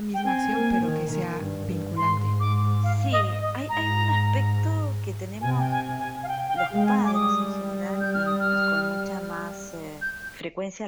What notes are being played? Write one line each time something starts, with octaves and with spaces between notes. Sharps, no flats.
G5
C4 G#5
A#3
D#3
D#3
G2
G2
G#2 C6
D6
F5
D#5
D#5
G#2 A#5
C3 G#5
G5
G#5
G#5
F5
G5
G5
F5
G#3
G5
G#5
D6
G3 D#6
G6
F6
D#6
F6
G6